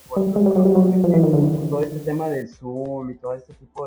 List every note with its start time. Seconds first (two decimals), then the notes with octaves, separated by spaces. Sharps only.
0.17 G3
0.36 G#3
0.46 G3
0.56 F#3
0.65 G3
0.75 F#3
1.04 F3
1.14 E3
1.23 D#3
1.33 D3